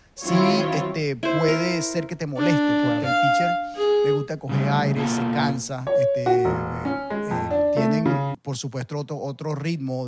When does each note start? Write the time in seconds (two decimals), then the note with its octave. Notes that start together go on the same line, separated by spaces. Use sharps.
0.23 D#3 F#3 C4 E4 F4 C#5
1.23 E4 C5
1.48 A#4
2.37 D4
3.05 F5
3.76 G#4
4.49 C#3 G3 A3
4.96 B2 A#3 B3 F4 A4
5.87 C#5
6.26 F#4
6.45 E1
6.85 C#4
7.10 G#3
7.31 F2
7.51 D4
7.77 A3
8.06 C#3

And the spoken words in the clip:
sí este, puede ser que te moleste, porque Claro. el pitcher le gusta coger aire, se cansa, este, eh, eh, tienen, por supuesto, otro, otro ritmo